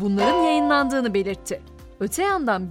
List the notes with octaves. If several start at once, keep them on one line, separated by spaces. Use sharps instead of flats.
C5 F5 B5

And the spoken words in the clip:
bunların yayınlandığını belirtti. Öte yandan